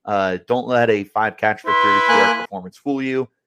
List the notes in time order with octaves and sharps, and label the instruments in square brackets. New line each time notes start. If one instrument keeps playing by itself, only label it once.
[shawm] E4 [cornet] B4 [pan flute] C6
[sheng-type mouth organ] A#3 G#5 F#6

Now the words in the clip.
Uh, don't let a five catch for 32 yard performance fool you.